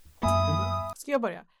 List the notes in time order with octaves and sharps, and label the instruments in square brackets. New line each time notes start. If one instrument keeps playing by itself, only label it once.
[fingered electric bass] F#2 A#3 [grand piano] E5 G#5 B5 [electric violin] D#6